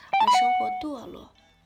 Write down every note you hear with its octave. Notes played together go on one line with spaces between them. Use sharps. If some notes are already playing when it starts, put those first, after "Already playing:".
G5
A5
B5
F#5